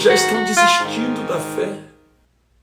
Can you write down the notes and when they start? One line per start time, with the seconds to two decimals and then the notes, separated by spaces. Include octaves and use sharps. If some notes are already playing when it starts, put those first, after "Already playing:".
Already playing: G#2 D#3
0.09 F#4
0.33 F#4
0.56 F4
0.78 G#2 D#3